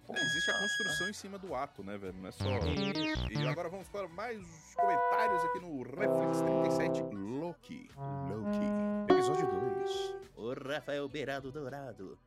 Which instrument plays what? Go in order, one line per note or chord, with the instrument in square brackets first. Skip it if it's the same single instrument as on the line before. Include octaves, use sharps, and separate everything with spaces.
[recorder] G#6
[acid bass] G2
E2
G3
D#4
B1
D3
[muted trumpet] B4 [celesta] F5
[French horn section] C3 E3
[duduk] C#3
G#3
[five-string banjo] F#4
[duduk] G4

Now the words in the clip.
Porra, É, existe a tá, construção em cima do ato, né, velho? Não é só. tá. Isso. E agora vamos para mais os comentários aqui no Reflex 37 Loki. Loki. Episódio 2. O Rafael Beirado Dourado.